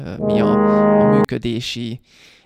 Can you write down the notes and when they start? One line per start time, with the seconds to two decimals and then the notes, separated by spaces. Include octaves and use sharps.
0.18 D#2 D#3 G#3